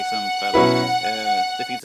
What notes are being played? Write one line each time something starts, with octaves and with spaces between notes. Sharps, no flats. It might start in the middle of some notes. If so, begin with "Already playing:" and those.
Already playing: F#5
B2 F#3 C#4 E4 B4